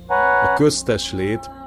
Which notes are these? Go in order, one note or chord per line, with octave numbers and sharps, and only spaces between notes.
B4 C#5 F#5 G#5 A#5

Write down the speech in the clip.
A köztes lét